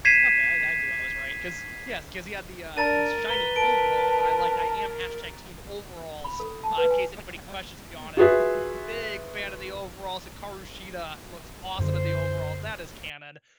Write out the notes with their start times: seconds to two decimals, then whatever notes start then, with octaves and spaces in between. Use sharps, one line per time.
0.05 G#6 B6 C7 D#7 E7
2.77 D4 A#4 A#5 A6 D#7
3.28 B4 A#5 B6 G7
3.56 A#4 A5 D7
6.24 B5
6.40 A4
6.64 A5
6.78 B4
6.91 G#5
8.17 F4 F#4 G#4 B4 E5
11.79 F#2 D3 C5